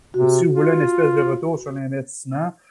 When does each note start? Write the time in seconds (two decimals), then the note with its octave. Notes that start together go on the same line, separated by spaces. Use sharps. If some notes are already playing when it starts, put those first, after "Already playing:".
0.14 C3 F#4
0.53 F4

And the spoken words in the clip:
Mais si vous voulez une espèce de retour sur l'investissement,